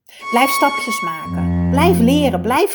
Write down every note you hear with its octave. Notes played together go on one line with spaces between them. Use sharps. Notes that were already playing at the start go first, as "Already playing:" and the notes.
C#6
F2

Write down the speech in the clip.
Blijf stapjes maken. Blijf leren, blijf